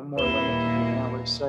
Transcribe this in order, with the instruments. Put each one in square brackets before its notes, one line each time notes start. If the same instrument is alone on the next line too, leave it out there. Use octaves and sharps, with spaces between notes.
[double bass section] D#2 A#2 [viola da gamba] G3 A#3 [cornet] E4 [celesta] B4 E7 G7